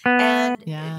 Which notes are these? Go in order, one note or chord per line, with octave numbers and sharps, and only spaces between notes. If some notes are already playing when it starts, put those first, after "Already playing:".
B3